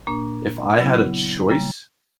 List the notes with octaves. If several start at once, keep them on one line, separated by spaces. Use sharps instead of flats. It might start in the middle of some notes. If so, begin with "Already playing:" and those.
A#2 A#3 D4
C#3 F#3 B3 E4
C#3 G3 A#3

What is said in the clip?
if I had a choice